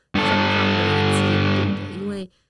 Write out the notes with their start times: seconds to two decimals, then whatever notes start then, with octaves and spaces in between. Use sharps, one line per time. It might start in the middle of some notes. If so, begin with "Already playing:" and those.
0.15 G2 A4